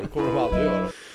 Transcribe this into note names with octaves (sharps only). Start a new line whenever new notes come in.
G#2 E4 B4
F#3 D4 E4 D#5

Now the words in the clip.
Det kommer de aldrig göra.